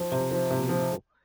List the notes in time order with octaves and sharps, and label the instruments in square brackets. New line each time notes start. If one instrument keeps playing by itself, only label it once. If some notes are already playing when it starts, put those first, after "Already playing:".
Already playing: [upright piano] F3
C3
F3
C3
F3